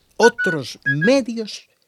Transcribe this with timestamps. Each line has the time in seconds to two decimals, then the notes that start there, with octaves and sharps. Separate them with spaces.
0.23 F#6
0.39 F#6
0.86 G#6
1.02 G#6